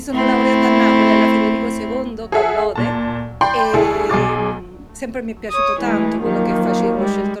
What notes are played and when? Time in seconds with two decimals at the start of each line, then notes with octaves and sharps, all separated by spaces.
0.12 A3 C4 E4
2.32 G#4 A4 E5 F#5
2.75 A#2 A5
3.41 D5 G5 B5 C6
3.74 D2 E4 G#4 A4
4.09 B1 G#4 D6 A6
5.50 C#5 D#6
5.80 E3 G#3 A3
6.22 D#3 F3 F#3 A#3
6.95 G3 G#3